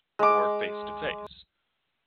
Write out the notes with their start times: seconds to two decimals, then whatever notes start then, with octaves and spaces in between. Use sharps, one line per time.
0.19 G#3 D6